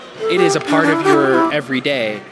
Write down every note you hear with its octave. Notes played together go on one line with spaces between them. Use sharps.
A4
G4
D4
D4
E4
G4
E4
G4
E4